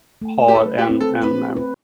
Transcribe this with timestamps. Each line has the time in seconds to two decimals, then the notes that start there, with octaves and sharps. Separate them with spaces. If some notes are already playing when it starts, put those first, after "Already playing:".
0.22 A3
0.48 G4
0.55 A4 B4
0.78 G4
0.89 C4
1.01 A4
1.23 C4 B4
1.56 B4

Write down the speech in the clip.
har en, en,